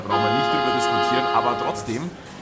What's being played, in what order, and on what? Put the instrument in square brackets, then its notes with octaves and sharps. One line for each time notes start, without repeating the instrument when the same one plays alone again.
[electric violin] F4 G#4